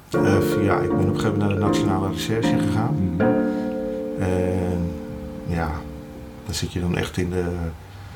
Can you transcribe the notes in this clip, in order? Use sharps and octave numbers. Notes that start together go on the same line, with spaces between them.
D3 F3 A3 D4 F4 A4
A#4
F4 A4
F4 A4
F4 A4
D3 F3 A3 D4 F4
A4
E3 A3 D4 E4 G4
E3 A3 D4
G3 A#3 D4 A4 C5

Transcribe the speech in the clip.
Via, ik ben op een gegeven moment naar de Nationale Recherche gegaan. En ja, dan zit je dan echt in de,